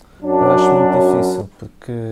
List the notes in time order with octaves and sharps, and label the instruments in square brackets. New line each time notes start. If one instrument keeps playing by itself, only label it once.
[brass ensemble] F#2 F#3 D4